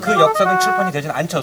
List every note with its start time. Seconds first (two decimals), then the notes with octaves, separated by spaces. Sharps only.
0.06 F5
0.16 G4
0.25 A4
0.35 D#5
0.44 F#4